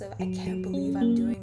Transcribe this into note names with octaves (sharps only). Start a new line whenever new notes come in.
F#3
F#3
C#4
A#3